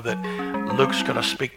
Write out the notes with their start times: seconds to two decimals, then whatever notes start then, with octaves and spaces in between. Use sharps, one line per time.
0.09 F#3
0.24 G#4
0.39 C#4
0.54 G#3
0.70 G3
0.84 C4
1.00 E4
1.15 E4